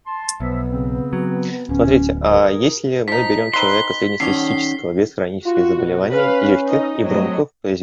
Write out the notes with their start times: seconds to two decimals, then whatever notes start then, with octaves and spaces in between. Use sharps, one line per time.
0.06 A5 C6
0.40 B1 F3 B3 E5
0.70 C#3 C4
1.13 F#3
1.69 D1 C#4
2.30 G#4 A#4
3.08 F3 D#4 B6
3.53 C4 D#4 B4 C6 B6 G7
4.20 D3 D#3 C#4 C#5 C7
5.46 F4 F#4
5.77 B2
6.11 C#4 B4 F5
6.66 D#4 D#5
7.04 F#3 A3 C4 D#5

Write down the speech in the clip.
Смотрите, а если мы берем человека среднестатистического без хронических заболеваний, легких и бронхов, то есть